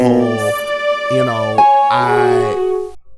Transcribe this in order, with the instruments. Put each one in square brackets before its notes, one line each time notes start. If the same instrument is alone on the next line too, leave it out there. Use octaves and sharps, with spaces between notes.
[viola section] D5
[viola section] C#5 [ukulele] G#5
[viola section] F#4 G#4